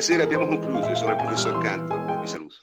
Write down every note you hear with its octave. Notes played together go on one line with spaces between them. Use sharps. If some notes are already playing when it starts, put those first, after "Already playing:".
Already playing: G#3
E3 G#4
A#4
E3
C5
G#3
G#3
F5
A#2 E5
F5
A#3
G5
A#2 G#5
E6
G3 F6
E6
E3 C6
E3
G#3 G#5
G#3 G5